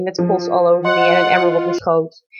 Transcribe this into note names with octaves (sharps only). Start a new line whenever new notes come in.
F3
F4 D#5 F#5 C6